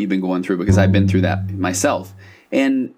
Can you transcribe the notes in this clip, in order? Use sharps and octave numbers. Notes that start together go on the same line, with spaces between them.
G2 F#3